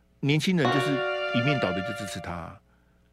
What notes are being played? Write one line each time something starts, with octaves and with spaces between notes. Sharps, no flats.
F#4 D5 F5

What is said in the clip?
年轻人就是一面倒的就支持他啊。